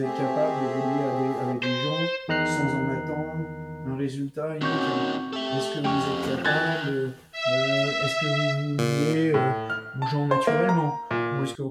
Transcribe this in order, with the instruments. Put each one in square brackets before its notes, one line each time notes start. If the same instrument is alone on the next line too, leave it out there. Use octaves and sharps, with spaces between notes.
[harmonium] A3 C4 G4 G#4 E5
[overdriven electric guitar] C5
[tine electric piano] E2 D#3 D#4 A#5 F#6 C7
[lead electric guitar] A#2 D#3 [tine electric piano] C4 C#6 G6 [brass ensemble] C#4 F#4
[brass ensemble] G4 [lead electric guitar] A4 E5
[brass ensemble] F2 [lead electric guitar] F3 C#4 [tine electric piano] A3 G4 C#6 [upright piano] G5
[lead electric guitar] D#3 [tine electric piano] G#5 [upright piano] F#6 G#6 A6
[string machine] E5
[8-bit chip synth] A#2
[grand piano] A2
F6
A5
C5
A#3
A#5
A#2